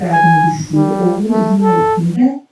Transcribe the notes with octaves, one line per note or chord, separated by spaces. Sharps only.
G#5
G3
A3
A4